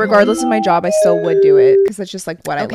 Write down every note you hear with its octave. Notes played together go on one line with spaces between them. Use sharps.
C5
E4
G5
D#5
G#4
G4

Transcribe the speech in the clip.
regardless of my job, I still would do it because that's just like what Okay,